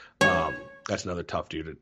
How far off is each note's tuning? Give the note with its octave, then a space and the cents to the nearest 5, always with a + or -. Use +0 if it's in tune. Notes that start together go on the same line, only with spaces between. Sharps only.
C#5 -10